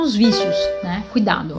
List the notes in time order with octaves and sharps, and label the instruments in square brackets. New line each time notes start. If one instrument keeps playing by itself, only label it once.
[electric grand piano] B4
G4
D5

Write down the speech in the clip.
os vícios, né? Cuidado.